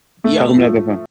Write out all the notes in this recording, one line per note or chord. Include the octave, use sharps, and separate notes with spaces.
A3
F3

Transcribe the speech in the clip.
Ik had hem net even.